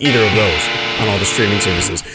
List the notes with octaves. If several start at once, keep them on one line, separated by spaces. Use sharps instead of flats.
C4 F#4
A#2 D3